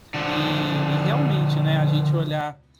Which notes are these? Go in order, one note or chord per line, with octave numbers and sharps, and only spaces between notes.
D3 F3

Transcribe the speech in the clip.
e, e realmente, né, a gente olhar